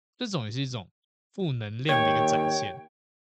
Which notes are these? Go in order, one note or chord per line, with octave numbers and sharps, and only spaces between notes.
D#2 C#5 G5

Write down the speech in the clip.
这种也是一种负能量的一个展现。